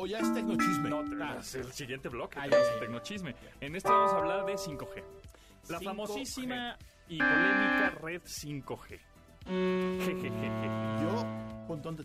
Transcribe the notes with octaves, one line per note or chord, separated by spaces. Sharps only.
A#3 E4
D4 E6 B6 D7
D5
G4 D5 D#5 A5 B5 D#6
C4 D4 G5 G#5
F#3
A2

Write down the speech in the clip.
o- ya es tecnochisme. No, te- Ah, es el siguiente bloque, ya, tenemos ya, el tecnochisme. En este vamos a hablar de 5G. La 5G. famosísima y polémica red 5G. Jejejeje. Yo, con donde